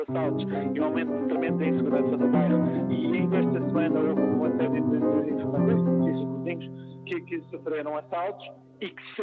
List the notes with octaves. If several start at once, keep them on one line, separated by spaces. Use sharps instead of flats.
C3
D#3 G#3
G3
D4 G#4 D5 F5
C4
D#4 G4
B3
D4 G#4 D5
C4
G4 C5 F5
F3
C4 G4 B4
B2
G#3 C4 G4 C5
B2
B3 D4 F4 B4
F3
B3 D#4 B4
C3
G3 C4 F4
B2
G3 B3 D4
F3
B3 F4 G#4
C3
G3 D4
D#3
G#3 C4
G3
C4 D#4 G#4 D5
B2
G#3 C4 F4 B4
C3
D#3 B3
B2
B3 D#4 G#4 C5
D#3
G#3 C4 D#4
C3
F3 C4 G4 D5
F3
C4 G4 C5
C3